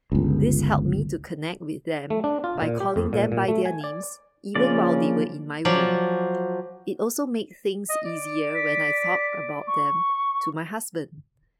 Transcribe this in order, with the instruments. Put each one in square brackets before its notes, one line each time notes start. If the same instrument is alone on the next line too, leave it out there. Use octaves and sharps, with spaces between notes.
[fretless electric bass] G1 C#2
[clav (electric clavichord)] A3
D4
F4
A#2
G4
F2
A#2
A#2
A3
G#5
D5
[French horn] C#3 [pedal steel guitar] F3 A#3 D5
[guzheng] F3 F#3 D5
[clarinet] D#5
D5
[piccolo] B6
C#6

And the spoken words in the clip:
This helped me to connect with them by calling them by their names even while they were in my womb. It also made things easier when I talked about them to my husband.